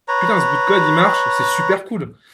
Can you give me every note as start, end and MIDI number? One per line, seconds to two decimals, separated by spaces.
0.08 1.73 71
0.08 1.73 73
0.08 1.73 82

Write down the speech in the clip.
putain ce bout de code il marche, c'est super cool.